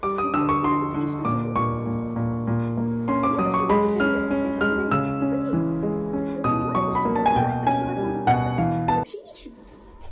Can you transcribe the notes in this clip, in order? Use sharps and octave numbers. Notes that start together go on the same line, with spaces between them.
G3 D6
D#6
D3 E6
C#6
D3 C6
D3
A#2 D6
A#2 C#6
A#2
A#2
A#2
A#3
C#4 C6
D6
F#3 D#6
C#6
G#3 B5
C#4 F6
C#4
G#3 F6
C#3 E6
C#4
E3
G#3
C#4
B2 D#6
F#3 C#6
B5
A#3
A5
G#5
B2 G5
C#4 G#5
G3
B2 F#5
E3 F5
B3 A5